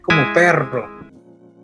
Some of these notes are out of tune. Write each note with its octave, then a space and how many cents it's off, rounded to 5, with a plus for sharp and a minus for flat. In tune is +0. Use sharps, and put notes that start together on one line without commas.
G#3 -5 E4 +0 G#5 +0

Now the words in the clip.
como perro